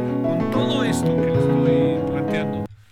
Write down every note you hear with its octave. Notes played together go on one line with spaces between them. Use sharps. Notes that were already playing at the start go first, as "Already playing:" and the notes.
Already playing: B2 G#3
C#4
E4
A3
B2
C#4
E2
E3
B3
C#3
E2
E3
G#2
C#4
G#2
G#3